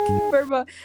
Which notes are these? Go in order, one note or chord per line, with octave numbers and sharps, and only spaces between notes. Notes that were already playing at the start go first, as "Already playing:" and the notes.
Already playing: G#4
G2